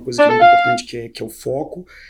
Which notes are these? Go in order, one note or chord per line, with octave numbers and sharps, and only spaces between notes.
D4
A4
F5